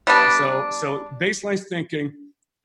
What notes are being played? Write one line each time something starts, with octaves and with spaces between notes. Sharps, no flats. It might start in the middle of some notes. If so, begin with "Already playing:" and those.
G3 B3 D4